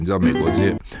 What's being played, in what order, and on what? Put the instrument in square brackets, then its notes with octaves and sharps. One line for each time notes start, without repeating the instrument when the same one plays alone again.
[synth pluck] G2 [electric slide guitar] B3
[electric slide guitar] G4
[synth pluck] E3 A3 E4 [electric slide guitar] F4
[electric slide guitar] D4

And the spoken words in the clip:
你知道美国这些